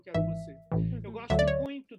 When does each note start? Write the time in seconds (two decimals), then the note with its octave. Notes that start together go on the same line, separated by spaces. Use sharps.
0.14 G#1 G#2 E3 E5
0.72 A1 A2 E3
1.30 D2 D3 F#3 E5
1.39 D5
1.48 C#5